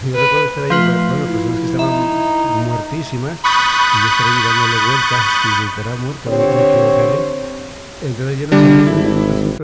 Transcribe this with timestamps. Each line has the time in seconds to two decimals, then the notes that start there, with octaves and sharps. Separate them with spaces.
0.15 B4
0.70 F3 A3 F4 B4
1.27 E4
1.79 D#4 E5
3.44 B5 C#6 D#6 F#6 G6 A6
6.28 D3 C4 G4 C#5
8.52 D3 G3 D4
8.87 G#1 E4